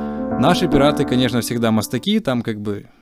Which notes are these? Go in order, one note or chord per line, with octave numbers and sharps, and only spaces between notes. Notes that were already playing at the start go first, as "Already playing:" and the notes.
Already playing: D2
C4
D2
B3
D2 D4